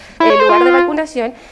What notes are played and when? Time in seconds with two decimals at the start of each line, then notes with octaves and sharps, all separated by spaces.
0.20 E4
0.30 C#5
0.40 C5
0.49 F4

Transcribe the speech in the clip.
eh, lugar de vacunación